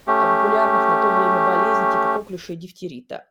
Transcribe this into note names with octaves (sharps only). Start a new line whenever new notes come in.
A3 C#4 G4